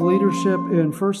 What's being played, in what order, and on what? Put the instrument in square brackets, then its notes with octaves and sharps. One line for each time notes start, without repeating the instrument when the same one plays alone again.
[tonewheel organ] F3 A#3 [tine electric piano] C#4 [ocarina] C6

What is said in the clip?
leadership in 1